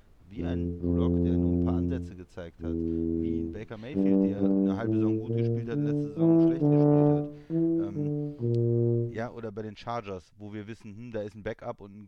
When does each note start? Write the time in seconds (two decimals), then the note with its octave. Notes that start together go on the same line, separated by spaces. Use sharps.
0.37 F2
0.81 F2
2.61 E2
3.95 G2
4.39 G2
4.84 A2
5.28 A#2
5.72 D3
6.17 E3
6.61 D3
7.51 E3
7.96 D3
8.40 A#2